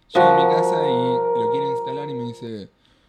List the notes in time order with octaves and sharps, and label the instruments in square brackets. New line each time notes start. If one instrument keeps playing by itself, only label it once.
[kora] F3 G3 F#4 [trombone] A#4